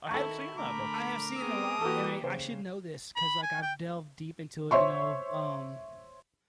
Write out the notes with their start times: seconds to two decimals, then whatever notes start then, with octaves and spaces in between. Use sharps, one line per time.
0.11 D#3 E4 A4 C#6
0.58 D3 A3 A#4 A#5 B5 D6
1.38 B3 C4 G#4 D#6
1.81 E3 A#3 F#4 G4 A4
2.24 C#3 C5
3.16 B5
3.43 G#5
3.62 G5
4.71 C5 C#5 E5 C6 C#6